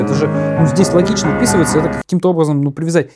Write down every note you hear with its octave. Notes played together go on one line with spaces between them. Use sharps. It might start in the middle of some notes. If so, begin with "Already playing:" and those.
Already playing: G#2 G#3 C#4
D#3
C#4
B2
C#2
G3
C#2
B2
C#2